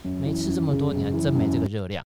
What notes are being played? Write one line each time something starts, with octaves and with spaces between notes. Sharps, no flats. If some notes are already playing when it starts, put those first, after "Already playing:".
F#2
E3
F#2
C#3
F#2
E3
F#2